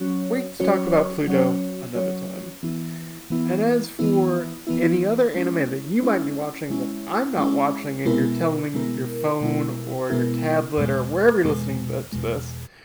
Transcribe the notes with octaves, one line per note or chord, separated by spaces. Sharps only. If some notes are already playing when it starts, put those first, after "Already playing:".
Already playing: F#3 C#4 F#4 C#5
F#3 C#4 F#4 C#5
F#3 C#4 F#4 C#5
F#3 C#4 F#4 C#5
E3 B3 E4
E3 B3 E4
E3 B3 E4
E3 B3 E4
G#3 C#4 E4
G#3 C#4 E4
G#3 C#4 E4
G#3 C#4 E4
B2 G#3 B3 E4 A#4
B2 G#3 B3 E4 A#4
B2 G#3 B3 E4 A#4
B2 G#3 B3 E4 A#4
E2 B2 G#3
E2 B2 G#3
E2 B2 G#3